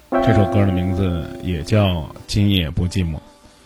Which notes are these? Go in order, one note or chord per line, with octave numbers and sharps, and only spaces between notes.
C4 F4 C#5 E5 G5